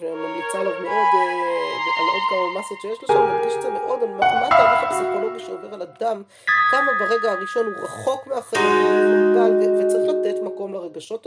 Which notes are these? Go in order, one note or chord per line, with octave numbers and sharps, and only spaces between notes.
A#4 C#5
G#5 B5
A#5 C6
G4 G#4 A#4 G#5
F#5
E5 F5 B5 E6 C7
F#4
D#6 G#6 A6 B6
G#3 D#4 F#4 G5